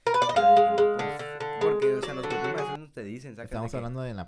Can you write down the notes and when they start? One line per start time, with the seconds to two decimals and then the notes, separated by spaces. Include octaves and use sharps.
0.07 A#4
0.14 B4
0.22 D5
0.29 D#5
0.36 G#3 F5
0.57 G#3
0.78 G#3
0.99 D3
1.19 D3
1.40 D3
1.61 G#3
1.82 G#3
2.03 F#3 D5
2.24 D3
2.30 F#4
2.44 F#3
2.58 G#4